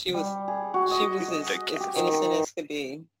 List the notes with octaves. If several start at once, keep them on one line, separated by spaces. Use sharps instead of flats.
G3
G#4
F#4
D#5
D#5
G4
D#3